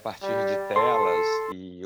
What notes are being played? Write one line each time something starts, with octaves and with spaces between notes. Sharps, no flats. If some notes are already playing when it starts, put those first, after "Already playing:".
G3
A4 C6